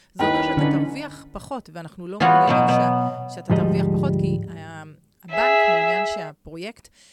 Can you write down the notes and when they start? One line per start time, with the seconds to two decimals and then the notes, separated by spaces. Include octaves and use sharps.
0.19 D#2 D#4 E4 B4 G5
0.57 D3 C#4 D#4 D5
2.20 E3 B3 F4 F#4 C#5 F#5
2.47 B2 F#3 B3
2.68 B2 B3
3.50 D2 G#2 F3 G3 G#3 D#5
5.32 G#4 E5